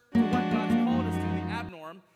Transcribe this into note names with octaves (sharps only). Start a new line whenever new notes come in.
F3 G#3 A#3 D4 F#4
B3
A#3
A#3
F#2 F3 G#3 D#4 F#4